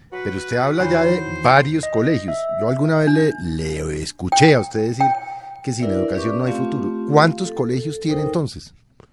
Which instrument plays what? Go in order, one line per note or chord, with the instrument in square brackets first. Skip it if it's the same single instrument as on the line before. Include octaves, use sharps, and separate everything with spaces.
[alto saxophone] F#4 [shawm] B4
[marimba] E2 C#5 B5 [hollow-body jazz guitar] D#3 E3 [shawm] C5
[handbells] D#5
E5
[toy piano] D4
G5
G5
[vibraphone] D4 E4 A#4 B4 D5 E5
C#4 G4 B4 D5 C#6 D6
A3 C4 F4 G4 F5
A4
A4
D#4 A4 A#4 C5 G5